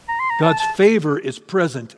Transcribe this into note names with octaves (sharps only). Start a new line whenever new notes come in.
A#5
C6
A#5
A5
A5